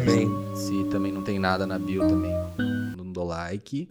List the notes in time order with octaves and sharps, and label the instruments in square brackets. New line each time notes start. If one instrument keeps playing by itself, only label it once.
[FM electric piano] G#2 G3 D4 C#5 C#6
F2 D#4 D#5 D6
G#2 B3 F#6 G6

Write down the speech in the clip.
Também. Se também não tem nada na bio, também não, não, não dou like.